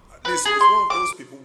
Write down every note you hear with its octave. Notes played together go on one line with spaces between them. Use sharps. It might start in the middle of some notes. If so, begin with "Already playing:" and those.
B4
G#4
C6
D6